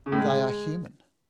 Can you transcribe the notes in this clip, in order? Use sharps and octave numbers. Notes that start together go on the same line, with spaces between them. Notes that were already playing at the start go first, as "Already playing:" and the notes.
C#3
A2
G#3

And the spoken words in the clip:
they are human,